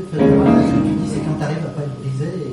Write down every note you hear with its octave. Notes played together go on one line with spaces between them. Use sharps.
F1 D#2 C#3 G#3 C#4
A#3 D#4
G#1 G#2 D#3